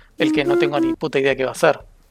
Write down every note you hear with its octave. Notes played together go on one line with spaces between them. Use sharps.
D#4
F4
E4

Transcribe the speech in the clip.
el que no tengo ni puta idea qué va a hacer.